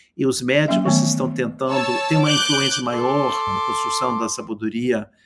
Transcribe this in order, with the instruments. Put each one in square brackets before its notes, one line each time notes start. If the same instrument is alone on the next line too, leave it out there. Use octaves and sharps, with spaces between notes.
[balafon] F#3 A#3 C#4 E5
D#3 E3 F#3 A3 B3
[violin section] C#5 A5 E6
D6 F#6 G6
[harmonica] A4 C6 D6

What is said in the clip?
e os médicos estão tentando ter uma influência maior na construção da sabedoria